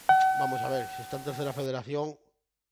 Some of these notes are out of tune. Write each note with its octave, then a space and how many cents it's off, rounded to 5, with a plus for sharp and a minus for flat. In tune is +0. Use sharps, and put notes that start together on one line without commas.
F#5 +40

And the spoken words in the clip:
vamos a ver, si está en tercera federación,